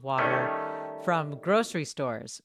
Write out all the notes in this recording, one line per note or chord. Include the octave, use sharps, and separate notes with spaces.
D#3 G3 A3 C#4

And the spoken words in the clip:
water from grocery stores?